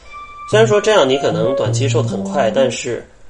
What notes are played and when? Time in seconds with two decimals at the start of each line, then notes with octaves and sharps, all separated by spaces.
0.05 D6
0.52 B2
0.72 D6
0.95 F5
1.32 E3
1.45 C#5
1.66 A#2
2.10 G3
2.57 A#3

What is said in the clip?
虽然说这样你可能短期瘦的很快，但是